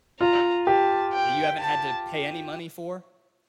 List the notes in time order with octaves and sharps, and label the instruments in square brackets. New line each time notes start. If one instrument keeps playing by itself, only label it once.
[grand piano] F4 [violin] A#5
[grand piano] G4 [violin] A5
[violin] G5
A5